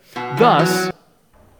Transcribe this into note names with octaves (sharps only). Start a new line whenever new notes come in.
B2
E2
F#3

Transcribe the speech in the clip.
Thus,